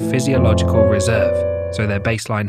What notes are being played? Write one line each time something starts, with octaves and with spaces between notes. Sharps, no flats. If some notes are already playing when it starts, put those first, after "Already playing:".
Already playing: A2 E3
F2
B2 C#5
B3 D5